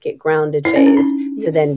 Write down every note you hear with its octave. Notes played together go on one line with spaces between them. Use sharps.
E4
C#4
D4
D#4